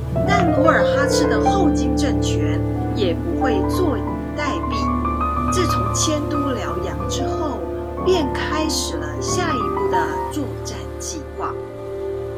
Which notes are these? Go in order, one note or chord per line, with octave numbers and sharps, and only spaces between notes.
F2 C#3 F#3 A#3 E5
F#5
F5
E5
D#5
C#5
C5
B4
A#4
B4
C5
C#5
G#2 F3 A3 G5
C2 B2 G3 A#3 D#4 F#5
G5
A#5
B5
C6
D2 C3 F3 B5
B5
C6
C6
C#6
C#6
D6
D6
D#6
E1 E2 C#3 D6
D#6
D6
D#6
D6
D6
D#6
F#1 F#2 D3 D6
D6
D#6
F2 D3 F#3 A3 C4 C#6
C6
A#5
A5
B5
C6
A1 G2 D3 C#6
D#6
D6
B5
A#5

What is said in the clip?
但努尔哈赤的后金政权也不会坐以待毙。自从迁都辽阳之后，便开始了下一步的作战计划。